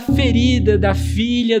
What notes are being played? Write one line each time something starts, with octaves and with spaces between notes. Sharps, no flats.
E2 A#2 B3 C#4